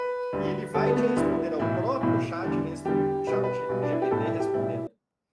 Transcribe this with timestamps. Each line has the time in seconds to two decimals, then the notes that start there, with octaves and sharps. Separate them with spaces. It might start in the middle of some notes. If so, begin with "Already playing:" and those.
Already playing: B4
0.33 D2 D3 G3
0.74 D2 D3 G3 A4
0.89 B3
0.97 A3
1.03 B3
1.17 D2 D3 G3 E4
1.59 B1 A2 E3 E4
2.01 B1 A2 E3
2.43 E2 D3 G3
2.85 E2 D3 G3 G4
3.27 B1 B2 G3 B4
3.44 B4
3.69 B1 B2 G3
3.83 D4
3.92 E4
4.02 G4
4.11 B1 A2 G3 A4
4.26 E4
4.40 G4
4.53 B1 A2 G3 E4